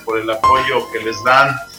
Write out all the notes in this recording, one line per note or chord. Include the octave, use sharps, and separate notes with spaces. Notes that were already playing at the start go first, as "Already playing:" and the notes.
C6